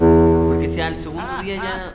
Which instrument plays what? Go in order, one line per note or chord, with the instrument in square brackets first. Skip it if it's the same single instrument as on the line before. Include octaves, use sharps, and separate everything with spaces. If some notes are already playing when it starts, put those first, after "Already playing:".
Already playing: [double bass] E2